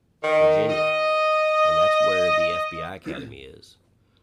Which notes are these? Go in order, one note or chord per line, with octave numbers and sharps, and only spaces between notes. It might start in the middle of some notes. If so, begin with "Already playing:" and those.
D#3
D#5